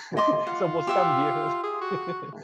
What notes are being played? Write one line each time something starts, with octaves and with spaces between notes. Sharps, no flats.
D#5 C6 D6
F4 F#5
G4 E5 F#5
G#4
F#4